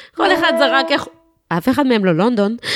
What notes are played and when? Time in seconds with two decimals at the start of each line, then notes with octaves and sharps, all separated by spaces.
0.18 E4
0.25 D4
0.34 E4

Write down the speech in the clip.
כל אחד זרק איך... אף אחד מהם לא לונדון,